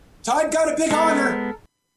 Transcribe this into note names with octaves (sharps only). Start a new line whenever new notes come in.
G#3 B3 A4 A#4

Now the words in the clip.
Todd got a big honor.